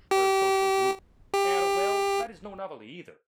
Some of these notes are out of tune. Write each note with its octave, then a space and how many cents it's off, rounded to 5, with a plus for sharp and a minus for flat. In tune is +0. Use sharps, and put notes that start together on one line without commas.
G4 -25
G4 +20